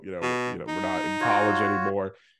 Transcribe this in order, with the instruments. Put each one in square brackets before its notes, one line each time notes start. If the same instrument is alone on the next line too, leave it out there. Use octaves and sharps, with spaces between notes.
[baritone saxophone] B2
D#4
[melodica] F4 F#4 C#5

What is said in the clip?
You know, we're you know we're not in college anymore,